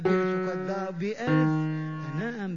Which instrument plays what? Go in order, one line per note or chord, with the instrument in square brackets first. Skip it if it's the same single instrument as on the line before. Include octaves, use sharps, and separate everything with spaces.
[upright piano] F#3
D#3